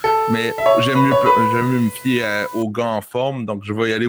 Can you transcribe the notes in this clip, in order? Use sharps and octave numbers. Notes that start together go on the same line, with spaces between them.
A4
E5
C#5
B4
C#5
B4